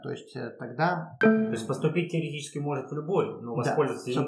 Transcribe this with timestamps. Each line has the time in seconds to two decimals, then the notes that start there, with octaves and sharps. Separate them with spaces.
1.21 A3 A4 G6